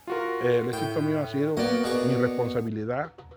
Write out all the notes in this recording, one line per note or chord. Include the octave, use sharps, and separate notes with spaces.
F4 F#4 A#4
A2 G5
A#3 B3 F#4 A#4 D5 D#5
B2 G#4 C#6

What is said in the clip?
El éxito mío ha sido mi responsabilidad